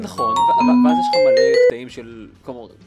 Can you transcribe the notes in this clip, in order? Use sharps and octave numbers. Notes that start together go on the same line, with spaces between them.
C#6
A#5
B3
G#5
C5
A#4
B4